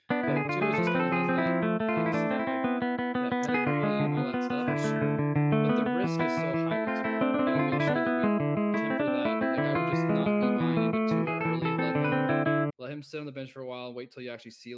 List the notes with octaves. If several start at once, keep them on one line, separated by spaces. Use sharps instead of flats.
B3 D4
D3 E4
G#4
D3 F4
A3 G#4
F3 A4
B4
C4 A4
F3 G#4
C4
E4
F3
A3
A3
F4
E3
E4
A3 D4
C4
E4
C4
B3
B3
B3
B3
B3
B3
G#4
D3 F4
G#3
D3
B3
B3
B3
D3 E4
A3
D3
D3
D3
A3
B3
B3
E3
B3 E4
E3
E3
A3 E4
C4 F4
A3 E4
C4 D4
C4 D4
E4
D3 F4
D3 F4
E4
B3 D4
E4
B3
G#3
D3
G#3
A3 E4
C4
D4
C4
A3 E4
C4 E4
D3 E4
E3 F4
E3
G#3
G#3
B3
E3
A3
A3
E3
E3 G#4
E3 A4
E3 A4
C4 A4
D3
B4
C4
D3 E4
D3 E4